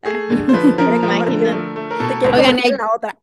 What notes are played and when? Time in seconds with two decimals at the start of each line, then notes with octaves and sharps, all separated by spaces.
0.05 A3 G#4
0.30 D3
0.49 C5
0.53 F3 B4
0.78 F3 A#4
1.03 F3
1.27 D3
1.52 A3
1.76 A3
1.91 A#4
2.00 B2 A4
2.24 C#2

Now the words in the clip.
Ah, y pues te quiere te quiere Oigan, hay, la otra.